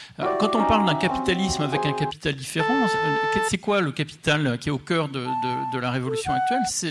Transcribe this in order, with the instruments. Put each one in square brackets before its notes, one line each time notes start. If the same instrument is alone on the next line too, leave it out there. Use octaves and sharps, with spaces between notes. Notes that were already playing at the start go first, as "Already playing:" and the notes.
[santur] E4 F#4 G4 D5
C#4 D#4
E5
C4
G#4 C5 G#5
[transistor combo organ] A4
[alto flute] A5
A4
F#5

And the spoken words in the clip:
Euh, quand on parle d'un capitalisme avec un capital différent, euh, c'est quoi le capital qui est au cœur de, de, de la révolution actuelle? C'est